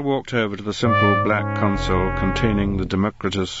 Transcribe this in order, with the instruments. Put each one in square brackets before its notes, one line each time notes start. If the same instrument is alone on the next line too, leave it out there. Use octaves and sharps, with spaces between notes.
[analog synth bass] G#2 [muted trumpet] D5
[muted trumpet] C#4
[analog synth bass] F1